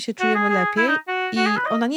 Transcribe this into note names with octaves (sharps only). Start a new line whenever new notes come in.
F#4
G#4
G#4
E4
D#4
F#4
F#4
G#4
B4
D#5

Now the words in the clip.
się czujemy lepiej i ona nie